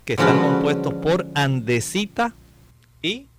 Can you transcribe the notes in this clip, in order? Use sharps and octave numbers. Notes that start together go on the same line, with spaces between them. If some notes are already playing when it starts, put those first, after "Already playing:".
D3 F3 G#3 C#4 F#4 B4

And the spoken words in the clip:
que están compuestos por andesita y